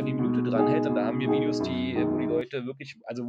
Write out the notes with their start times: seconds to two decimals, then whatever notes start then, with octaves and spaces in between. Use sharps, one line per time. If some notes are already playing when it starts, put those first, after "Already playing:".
Already playing: B2 G#3 D#4 G#4
0.19 B2
0.55 G#3 D#4 G#4
0.89 B2
1.26 G#3 D#4 G#4
1.60 F#2
1.96 D#3 G#3 D#4